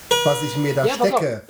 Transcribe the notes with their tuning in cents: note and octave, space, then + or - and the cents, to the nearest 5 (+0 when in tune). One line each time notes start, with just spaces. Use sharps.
B4 -45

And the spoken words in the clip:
was ich mir da ja, stecke.